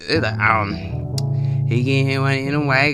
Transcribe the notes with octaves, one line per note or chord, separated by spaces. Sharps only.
F#2 A2
E2 G2
E2 G2
B2 D3
B2
A2 C#3
E3
D3
C#3
B2 D3